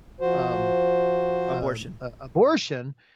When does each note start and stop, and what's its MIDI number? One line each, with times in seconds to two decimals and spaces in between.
0.21 1.58 53
0.21 1.58 66
0.21 1.58 72